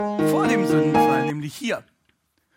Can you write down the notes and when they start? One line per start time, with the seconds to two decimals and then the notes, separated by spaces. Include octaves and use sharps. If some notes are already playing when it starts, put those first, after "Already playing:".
Already playing: G#3
0.19 D#3
0.45 A#3
0.70 D#3
0.94 A#3 G#5